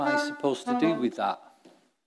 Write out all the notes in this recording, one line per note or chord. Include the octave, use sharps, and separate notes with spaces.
D4
B3
A3